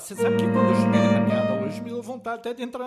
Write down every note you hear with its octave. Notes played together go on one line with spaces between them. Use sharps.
A2 G3 A#3 A#4
C5
D5
D#5